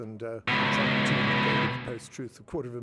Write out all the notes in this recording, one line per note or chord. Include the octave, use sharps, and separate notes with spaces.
C#2 B2